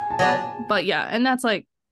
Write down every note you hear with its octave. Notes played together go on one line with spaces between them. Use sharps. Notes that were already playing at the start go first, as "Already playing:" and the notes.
Already playing: G#5
A5
F#3 B3 D4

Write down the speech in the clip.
But yeah, and that's like